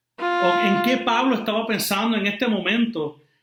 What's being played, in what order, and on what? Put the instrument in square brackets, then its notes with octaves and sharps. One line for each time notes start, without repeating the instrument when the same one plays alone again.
[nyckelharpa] F4